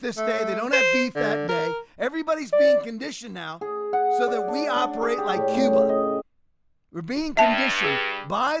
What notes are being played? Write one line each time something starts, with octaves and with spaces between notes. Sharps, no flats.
A3
C5
D3
A#4
D5
G#4
F#5
D5
D4
D4
G#4
G4
A2
C#3
D#5
G2 E5 A5
G#4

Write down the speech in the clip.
this day. They don't have beef that day. Everybody's being conditioned now so that we operate like cuba. We're being conditioned by